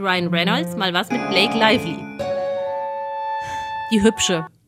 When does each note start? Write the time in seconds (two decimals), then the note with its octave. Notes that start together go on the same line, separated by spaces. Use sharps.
0.16 F3
1.10 C#2 D3 F3 A3 G#4 F#6 D7 D#7
2.19 C#5 F#5 G#5
2.58 A5
4.15 F#4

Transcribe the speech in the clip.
Ryan Reynolds mal was mit Blake Lively. Die hübsche.